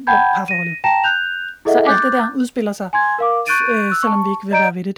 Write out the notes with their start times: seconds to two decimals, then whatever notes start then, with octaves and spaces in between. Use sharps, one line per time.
0.07 F#5 G5 A5 B5 G6 G#6
0.48 A#6 D#7
0.84 G5 A5 A#5 A#6 E7
1.04 F#6 G6 F7
1.65 E4 G#4 A4 D#5 E5 F#5
1.86 D6 F#6 G6 A6
2.93 G#5 C6 G#6
3.18 A#4 F5 D6
3.47 C#6 F#6 G6 A6 D7 D#7
3.90 E6 F#6
4.03 A5 C#6
4.51 D5 D#5 A#5 G6 D7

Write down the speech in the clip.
parforholdet. Så alt ja. det der udspiller sig øh, selvom vi ikke vil være ved det.